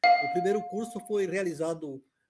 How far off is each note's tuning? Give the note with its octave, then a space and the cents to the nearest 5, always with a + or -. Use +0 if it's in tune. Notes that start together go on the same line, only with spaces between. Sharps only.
F5 +25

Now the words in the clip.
O primeiro curso foi realizado